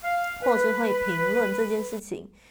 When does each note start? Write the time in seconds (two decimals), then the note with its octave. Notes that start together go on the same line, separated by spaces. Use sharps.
0.02 F5
0.42 B4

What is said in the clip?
或是会评论这件事情，